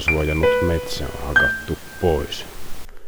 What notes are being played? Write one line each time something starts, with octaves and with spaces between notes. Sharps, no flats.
D7
B4
G6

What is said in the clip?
suojannut metsä on hakattu pois.